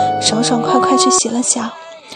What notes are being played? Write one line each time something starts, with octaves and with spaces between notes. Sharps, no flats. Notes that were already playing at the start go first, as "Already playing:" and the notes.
Already playing: G#2 F#5
D#3
F#4